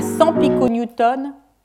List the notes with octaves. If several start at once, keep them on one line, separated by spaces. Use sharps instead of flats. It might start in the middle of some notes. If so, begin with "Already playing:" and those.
Already playing: G#2 F#3 A#3
B2 F#3 B3 D#4